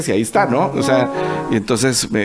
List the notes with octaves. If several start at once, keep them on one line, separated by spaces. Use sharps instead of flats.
C#3
C#4
D#3 F#3 F#4 G#4